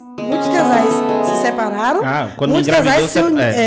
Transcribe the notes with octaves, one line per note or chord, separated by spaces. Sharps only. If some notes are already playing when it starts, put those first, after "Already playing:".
Already playing: B3
G#3
C#4
C#4
B3
A3
A3
G#3
F#3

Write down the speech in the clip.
muitos casais se separaram. Ah, quando muitos casais se, uni, é.